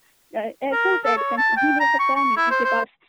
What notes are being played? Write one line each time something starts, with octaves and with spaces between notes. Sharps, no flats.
A#4
A4
C#5
A5
G5
A#5
C#6
C#6
E4
C5
C5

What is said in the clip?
एयरफोर्स एयर डिफेंस नहीं दे सकता है। नेवी के पास